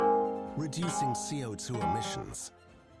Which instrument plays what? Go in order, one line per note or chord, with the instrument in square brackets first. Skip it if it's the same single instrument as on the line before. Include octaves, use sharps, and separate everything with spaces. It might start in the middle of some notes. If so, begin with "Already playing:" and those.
Already playing: [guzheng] G#3 A#3 C4 D#4
G3
G#3
G#3
G3
G3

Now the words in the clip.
Reducing CO2 emissions.